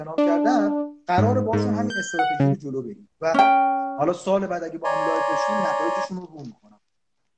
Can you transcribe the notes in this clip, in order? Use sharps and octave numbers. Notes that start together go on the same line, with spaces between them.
D4
G#2
G#2
G6
F#5
C#3
C#4 G5
C#5 D5 G#5 A#5 C6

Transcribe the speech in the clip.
نام کردن. قرار باشون همین استراتژی رو جلو بریم. و حالا سال بعد اگه با هم live داشتیم نتایجشون رو رو می‌کنم